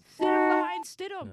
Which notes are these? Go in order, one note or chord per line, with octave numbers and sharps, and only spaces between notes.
D#4 F#4 A5